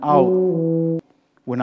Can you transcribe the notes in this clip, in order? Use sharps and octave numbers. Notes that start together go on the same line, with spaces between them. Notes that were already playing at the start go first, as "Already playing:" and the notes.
F#3
E3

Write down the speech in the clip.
out went